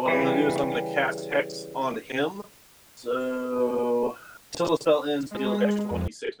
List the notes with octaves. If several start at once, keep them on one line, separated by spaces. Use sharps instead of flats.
C#3 E3 G3
G#3
F2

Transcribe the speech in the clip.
what I'm going to do is I'm going to cast Hex on him. So until the spell ends, deal an extra 1d6